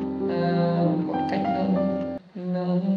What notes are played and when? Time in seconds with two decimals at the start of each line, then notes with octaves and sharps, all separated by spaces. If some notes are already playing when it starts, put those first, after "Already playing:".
Already playing: F2 D#3 G3
0.20 G3
0.51 G3
0.82 D#3
1.13 F2 G5
1.44 F2 F5
1.75 F2 D5